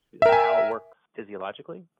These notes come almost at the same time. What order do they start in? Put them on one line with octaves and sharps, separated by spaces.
E5 A#4 G5 G#5